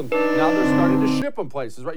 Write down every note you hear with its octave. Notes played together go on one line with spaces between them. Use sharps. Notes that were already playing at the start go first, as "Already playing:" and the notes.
D4 D#4 B4
D3 C4